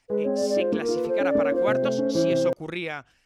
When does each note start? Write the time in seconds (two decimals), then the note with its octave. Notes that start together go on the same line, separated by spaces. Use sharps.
0.09 G#3 B4
0.25 C4 C#5
0.37 D5
0.41 G#3
0.49 D5
0.57 F4 C5
0.72 A#3 A#4
0.85 F4 A#4
0.96 B4
1.04 A4 C5
1.19 C#4 C#5
1.31 A#3 D5
1.43 C#5
1.51 F4 C5
1.67 C3
1.82 A3
1.98 C#4
2.14 E3 C5
2.30 C3